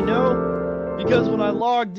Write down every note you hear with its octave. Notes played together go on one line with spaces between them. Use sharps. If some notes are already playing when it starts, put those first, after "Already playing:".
Already playing: D2 C3 F3 A3 D4 G4 A4 A#4
C5
D5
C5
D5
C5
C3 E3 A3 A4
A#4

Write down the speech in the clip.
know because when i logged